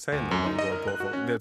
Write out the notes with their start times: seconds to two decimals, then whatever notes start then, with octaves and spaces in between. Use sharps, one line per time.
0.12 D2
0.31 F#2
0.46 D#4
0.59 D#5
0.72 A#4
0.88 F#6
1.00 F#4
1.13 C#4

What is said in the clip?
si når man går på folk Det